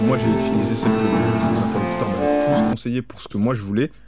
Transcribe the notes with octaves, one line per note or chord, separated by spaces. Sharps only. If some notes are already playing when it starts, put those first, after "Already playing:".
Already playing: A#2 A3
C3
A#2
A2 A3
A#2
A#2
F3
D3
A2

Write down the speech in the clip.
Moi, j'ai hmm. utilisé celle que mon interlocuteur m'a le plus conseillé pour ce que moi je voulais,